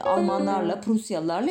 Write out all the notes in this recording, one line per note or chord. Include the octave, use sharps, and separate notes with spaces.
C#5
F4
C5
D4
G#3